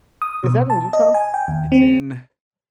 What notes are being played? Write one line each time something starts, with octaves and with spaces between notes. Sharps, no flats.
D#6
B2
A5
D#5
G#5
G5
D#2
C4